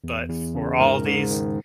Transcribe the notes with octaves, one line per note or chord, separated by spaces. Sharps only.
E2
E2
C#3
G#2 A#4
G#2
D#3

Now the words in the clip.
But for all these,